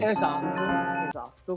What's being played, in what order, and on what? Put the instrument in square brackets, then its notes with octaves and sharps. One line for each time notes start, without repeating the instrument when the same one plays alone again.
[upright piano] C#3 F3 [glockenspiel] A5
[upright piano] D#3 F#3
[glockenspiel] C6 F#6 A6 D#7
[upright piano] C#3 F3
[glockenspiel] A5